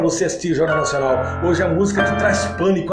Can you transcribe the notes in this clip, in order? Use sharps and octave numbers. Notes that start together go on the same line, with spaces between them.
C#6 F6 F#6
F1
F1 A2 G#3 F4 D5 G6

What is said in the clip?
você assistir o Jornal Nacional. Hoje a música te traz pânico,